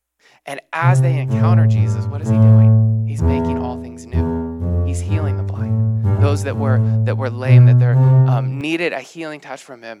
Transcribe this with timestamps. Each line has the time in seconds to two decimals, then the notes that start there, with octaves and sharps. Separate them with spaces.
0.82 C3
1.28 A2
1.76 G2
2.24 A2
3.19 E2
4.14 E2
4.61 F2
5.08 G2
5.56 A2
6.04 G2
6.50 A2
7.45 B2
7.93 C3